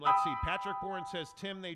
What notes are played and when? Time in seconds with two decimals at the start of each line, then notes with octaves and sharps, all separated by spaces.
0.05 G5 B5 D#6 E6